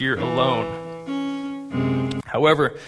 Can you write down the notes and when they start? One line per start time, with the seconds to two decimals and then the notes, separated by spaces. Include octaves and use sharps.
0.17 E3
1.07 C#4
1.70 F#2 C3 G#3